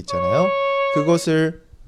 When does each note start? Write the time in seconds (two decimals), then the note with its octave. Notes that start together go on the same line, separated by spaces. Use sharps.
0.10 C#5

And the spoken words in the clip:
있잖아요. 그것을